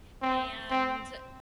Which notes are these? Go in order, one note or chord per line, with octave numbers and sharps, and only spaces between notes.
C4
C4